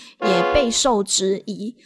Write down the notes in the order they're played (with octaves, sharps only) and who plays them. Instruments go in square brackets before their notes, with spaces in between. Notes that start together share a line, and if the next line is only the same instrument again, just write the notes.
[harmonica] B3 G#4 C#5 [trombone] F4